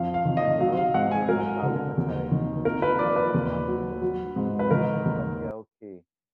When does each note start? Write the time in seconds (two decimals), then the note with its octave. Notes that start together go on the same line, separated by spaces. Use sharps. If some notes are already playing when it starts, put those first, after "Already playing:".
Already playing: F2 F3 F5
0.14 F5
0.25 D#3
0.37 D#5
0.60 F#3 F5
0.77 F5
0.94 G#2 F#5
1.11 G#5
1.28 F#3 A#4
1.62 D3
1.97 D#2
2.31 D#3
2.65 A#2 A#4
2.82 B4
2.99 F3 D5
3.16 B4
3.34 D#2
3.68 F#3
4.02 F#3
4.36 G#2
4.59 B4
4.71 D#3 A#4
5.05 D#2